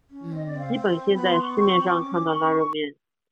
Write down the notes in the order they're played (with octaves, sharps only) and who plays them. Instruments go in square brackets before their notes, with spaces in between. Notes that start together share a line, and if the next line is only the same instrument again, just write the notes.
[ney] C#4
[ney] C4 [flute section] D#5
[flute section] D5
[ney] C4
[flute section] F5
[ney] C4
[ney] B3 [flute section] B5
[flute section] C6
C#6
[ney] C4 [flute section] C#6
[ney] C4
[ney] C#4 [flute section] D6
[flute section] D6
C#6
[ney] D4
C#4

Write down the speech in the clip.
嗯，基本现在市面上看到腊肉面